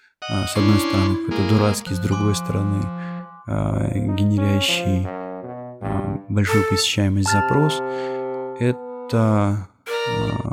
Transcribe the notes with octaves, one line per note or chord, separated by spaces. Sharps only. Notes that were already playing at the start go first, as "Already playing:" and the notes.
D#5 F#5
C#4 D4 E4 C6
G#3 A#3
F3 F#6
G#5 C6 D6
F3
D#4
C#4
F3
F#2
B2
G2
A4
C3 A5 F6 A6
B3
A#4 D5 A#5